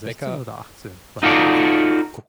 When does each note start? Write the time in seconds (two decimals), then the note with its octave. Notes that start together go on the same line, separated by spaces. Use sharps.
1.23 D#4 F4 F#4 A4 D5